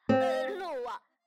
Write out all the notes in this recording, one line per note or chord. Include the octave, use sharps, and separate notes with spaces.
C4